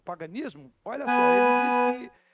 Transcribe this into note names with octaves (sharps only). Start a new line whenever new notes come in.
B3 B4 G#5